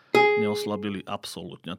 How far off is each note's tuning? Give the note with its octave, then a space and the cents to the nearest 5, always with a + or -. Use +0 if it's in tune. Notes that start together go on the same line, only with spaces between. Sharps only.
G#4 +5